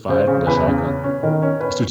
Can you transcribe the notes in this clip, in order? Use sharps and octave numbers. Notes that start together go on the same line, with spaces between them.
C#3 C5
C#3
E2 B4
C#3
C#4
C#4
D#3 A#4
C#4
C#4 B4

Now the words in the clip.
Verhalten der Schalker ist durch